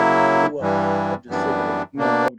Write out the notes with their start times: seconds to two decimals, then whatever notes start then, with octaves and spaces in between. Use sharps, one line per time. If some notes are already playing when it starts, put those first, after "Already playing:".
Already playing: C#3 F#3 A#3 E4
0.60 G2 E3 G3
1.28 F#2 E3 G3 B3 D4
1.96 B2 A#3 D4